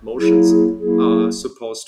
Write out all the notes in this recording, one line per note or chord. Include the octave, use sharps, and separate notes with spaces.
F#3 A#3 E4 G#4
F#3 A#3 E4 G#4